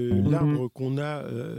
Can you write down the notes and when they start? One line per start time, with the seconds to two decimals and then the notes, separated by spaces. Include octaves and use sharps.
0.11 G2
0.26 D3
0.41 D3